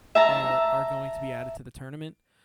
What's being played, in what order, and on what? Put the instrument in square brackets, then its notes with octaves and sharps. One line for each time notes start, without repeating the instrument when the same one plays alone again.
[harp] E5 A5 A#5